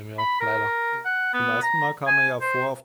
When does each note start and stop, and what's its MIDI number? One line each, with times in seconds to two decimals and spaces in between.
0.18 0.39 83
0.40 1.00 70
1.05 1.28 78
1.33 1.59 59
1.62 1.89 82
2.07 2.27 80
2.41 2.64 72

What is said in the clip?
ihm, ja, leider. Zum ersten Mal kam er ja vor auf